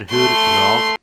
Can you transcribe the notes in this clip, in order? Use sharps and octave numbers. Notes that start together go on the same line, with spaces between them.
A3 C6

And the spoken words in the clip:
hur rakt